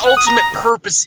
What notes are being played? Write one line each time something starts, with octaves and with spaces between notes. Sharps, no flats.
F#5
D#6
A#5